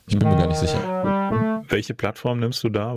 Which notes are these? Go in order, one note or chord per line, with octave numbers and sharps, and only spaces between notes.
D#3
D#3
D#3
G3
F#3
G3
A3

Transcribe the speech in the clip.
Ich bin mir gar nicht sicher. Welche Plattform nimmst du da?